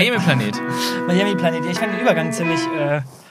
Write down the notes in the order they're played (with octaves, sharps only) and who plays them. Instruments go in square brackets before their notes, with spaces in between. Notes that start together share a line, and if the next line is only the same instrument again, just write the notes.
[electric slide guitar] A#2 C#3 G3
[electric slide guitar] B3 F#4 [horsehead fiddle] E4 B4
[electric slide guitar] A3 A#3 [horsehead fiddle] G#4
[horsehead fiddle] E4 F4 [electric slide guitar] B4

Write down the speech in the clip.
Miami Planet. Miami Planet. Ja, ich fand den Übergang ziemlich, äh,